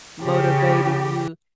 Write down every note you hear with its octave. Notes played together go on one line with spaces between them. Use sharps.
C#3 G4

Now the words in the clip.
motivating you,